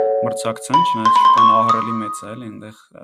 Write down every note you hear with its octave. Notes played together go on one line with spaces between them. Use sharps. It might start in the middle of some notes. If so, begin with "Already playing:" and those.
Already playing: A4 C#5 F#5
B5
C6
B5
C6
C#6
D#6